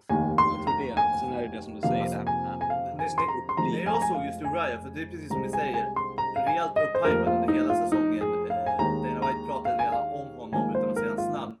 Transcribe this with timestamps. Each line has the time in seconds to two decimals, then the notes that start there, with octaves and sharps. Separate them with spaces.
0.09 F1 D#2 D#3 A#3 G#5
0.38 C6
0.67 A#5
0.97 G#5
1.83 F2 C3 F3 A#3 F5
2.27 G#5
2.61 G#5
2.70 F5
2.99 G#5
3.18 C6
3.28 A#5
3.49 C6
3.57 F1 F2 F3 G#3 A#5
3.86 G#5
3.94 A#5
4.02 G#5
4.14 F5
4.45 G#5
5.30 C2 C3 G#3 A#5
5.53 G#5
5.74 G#5
5.96 C6
6.18 A#5
6.36 F5
6.47 G#5
6.76 D#5
6.95 C5
7.05 F1 F2 F3 A#3 A#4
7.27 F4
7.48 D#4
7.70 F4
7.92 D#4
8.21 G#4
8.50 F5
8.66 G#5
8.79 D#2 D#3 G#3 A#5
9.22 A#5
9.65 F5
9.79 G#5
9.92 F5
10.52 G#1 G#2 F3 A#3 G#5
10.75 C5
10.96 A#4
11.18 F4